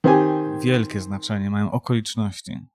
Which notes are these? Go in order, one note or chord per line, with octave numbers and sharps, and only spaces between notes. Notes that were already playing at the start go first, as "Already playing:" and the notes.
D#3 C4 G4 G#5